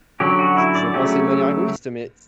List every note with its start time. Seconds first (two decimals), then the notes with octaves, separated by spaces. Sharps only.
0.20 D3 F#3 C#4 G4
0.39 F#4
0.57 E4
0.75 D5
0.94 C#3 F#3 A3 C#4 G4